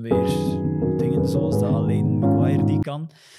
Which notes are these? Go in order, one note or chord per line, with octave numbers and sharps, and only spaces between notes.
F#2 G#4 B4
D#3
F#2
D#3
F#2 F#4 A#4
D#3 F#4 A#4
F#2 G#4 B4
D#3 A#4 C#5
G#2 G#4 B4
D#3
G#2
D#3
G#2 C#4 F4
D#3
G#2